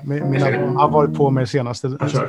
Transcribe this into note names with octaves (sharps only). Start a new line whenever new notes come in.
C3 F#3 C4 D#4 F4
F#4
F#4
F2 D#3 A#3 D#4